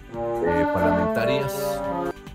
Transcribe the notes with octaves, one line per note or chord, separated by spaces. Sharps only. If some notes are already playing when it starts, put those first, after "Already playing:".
A#2
D4
A3
G3
C#3
F3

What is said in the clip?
eh, parlamentarias